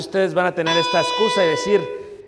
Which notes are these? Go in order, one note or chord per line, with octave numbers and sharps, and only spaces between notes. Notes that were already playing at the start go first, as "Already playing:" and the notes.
B4